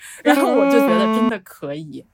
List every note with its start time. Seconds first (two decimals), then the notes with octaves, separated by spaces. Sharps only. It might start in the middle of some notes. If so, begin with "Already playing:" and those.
0.26 D4
0.36 C#4
0.45 B3
0.55 C#4
0.88 A3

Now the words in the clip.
然后我就觉得真的可以。